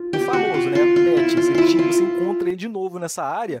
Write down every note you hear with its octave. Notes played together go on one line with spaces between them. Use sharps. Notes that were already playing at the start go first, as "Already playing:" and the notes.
Already playing: F4
G4
F#4
F4
F4
F4
E4
F4
E4 F4
F4